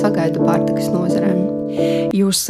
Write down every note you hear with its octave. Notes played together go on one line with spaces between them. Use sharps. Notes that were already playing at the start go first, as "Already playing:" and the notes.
Already playing: D3 A3 E4 B4 D5
D3 A3 E4 B4 D5
D3 A3 E4 B4 D5
D3 A3 E4 B4 D5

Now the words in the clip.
sagaida pārtikas nozarē. Mm. Jūs,